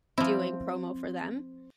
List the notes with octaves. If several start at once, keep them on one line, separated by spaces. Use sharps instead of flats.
F3 C4 E4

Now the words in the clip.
doing promo for them.